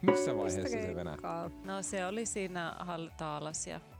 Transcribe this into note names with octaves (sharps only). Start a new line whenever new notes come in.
D4 F#4 C#5 B5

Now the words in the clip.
missä vaiheessa se venää? No se oli siinä Hall Taalas ja